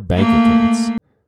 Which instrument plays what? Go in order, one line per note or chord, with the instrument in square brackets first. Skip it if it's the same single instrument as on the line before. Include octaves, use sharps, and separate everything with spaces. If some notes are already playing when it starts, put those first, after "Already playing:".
[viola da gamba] A3 A#3